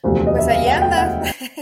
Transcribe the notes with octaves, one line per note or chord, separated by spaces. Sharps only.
E1 D2 C3 F3
D#5
E5
F5
F#5
G5
F#5